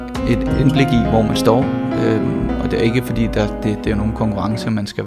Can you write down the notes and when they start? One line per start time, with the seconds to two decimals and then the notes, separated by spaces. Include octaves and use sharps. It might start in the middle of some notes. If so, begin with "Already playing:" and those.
Already playing: B3
0.17 C4
0.47 D#3
0.76 F4
1.05 G#3
1.33 C4
1.62 A#2
1.91 E4
2.20 G3
2.49 B3
2.77 B2
3.07 D4
3.36 G#3
3.64 B3
3.93 A#2
4.22 D4
4.51 F#3